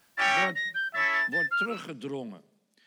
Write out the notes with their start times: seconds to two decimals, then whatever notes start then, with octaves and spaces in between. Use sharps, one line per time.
0.17 C#4 E4 G4 C#5 G5 A6
0.36 A#6
0.55 A#6
0.74 G6
0.93 C#4 E4 A4 C#5 E5 A6
1.13 A6
1.32 A6
1.51 F6
1.70 E6